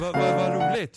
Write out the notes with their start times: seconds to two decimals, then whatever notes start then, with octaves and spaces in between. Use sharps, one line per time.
0.14 C#3 F#3 A3 D4 F5
0.60 F#5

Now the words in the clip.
vad va, vad roligt.